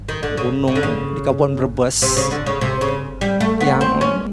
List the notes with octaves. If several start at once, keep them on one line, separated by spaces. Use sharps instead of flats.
D#3
D3
C#3
C#3
D3
C#3
C3
C#3
D3
C#3
C3
C#3
G3
A3
B3
C4
C#4